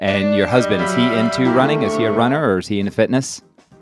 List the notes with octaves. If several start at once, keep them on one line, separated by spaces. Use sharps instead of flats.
D4 D5
G3 D#5
F#3 E5 F5 B5
A#3 E4 G4 A#4
D3 A3
C3 C#6